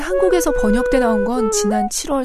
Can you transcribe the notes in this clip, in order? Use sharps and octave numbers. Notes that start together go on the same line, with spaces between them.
C#5
B4
B4
A4
G#4
F#5